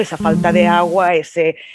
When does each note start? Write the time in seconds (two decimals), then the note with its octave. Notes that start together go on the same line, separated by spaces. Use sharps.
0.20 G#3
0.32 F3
0.44 G#3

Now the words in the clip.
esa falta de agua, ese,